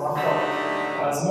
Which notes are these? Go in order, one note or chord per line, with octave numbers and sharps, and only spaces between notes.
D2 D3 F#3 A3 D#4 G4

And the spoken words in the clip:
lahko uh, z